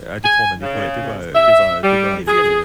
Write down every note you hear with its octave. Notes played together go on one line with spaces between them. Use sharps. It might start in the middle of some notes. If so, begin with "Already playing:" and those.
G#5
C#3
E5
G3
G#4